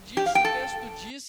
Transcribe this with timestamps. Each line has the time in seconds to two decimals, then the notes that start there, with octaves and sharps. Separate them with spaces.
0.17 G4
0.26 F5
0.35 G5
0.45 A4